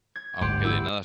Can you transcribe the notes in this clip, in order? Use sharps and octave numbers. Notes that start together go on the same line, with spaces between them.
G#6
G#1 D2 G#2 G4 F#5 C6
E4 E6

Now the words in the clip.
aunque de nada